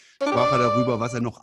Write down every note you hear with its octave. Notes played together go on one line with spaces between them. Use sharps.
C#4
D4
G4
D5